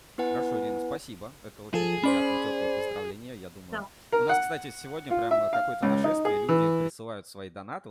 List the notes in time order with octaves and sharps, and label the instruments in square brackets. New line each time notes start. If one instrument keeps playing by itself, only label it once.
[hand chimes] B3 E4 B4 F#5 G#5
[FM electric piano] F3 A4 [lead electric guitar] G#4
[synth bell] C#4 F#7 [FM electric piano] C5 D5 B5
[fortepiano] A#4
F#5
F4
E5
F5
C#2
D#4
G#4
E3